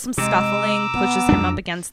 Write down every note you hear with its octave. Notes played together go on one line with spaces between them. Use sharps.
C3 G#3 A#5 D6 E6
B3
F2 D4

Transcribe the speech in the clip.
some scuffling, pushes him up against